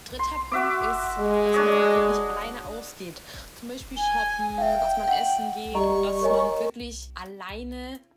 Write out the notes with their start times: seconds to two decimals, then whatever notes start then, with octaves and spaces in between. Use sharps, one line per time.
0.19 C6
0.52 F#4 E5 D6
1.18 G#3
1.54 D4 C#5 D#5
3.97 G#5 G7
4.58 E5 F5 G5
5.08 F#5 F#7
5.75 G3 D#5 A#5 C#6
6.23 A#4 C#5 D#5 G#5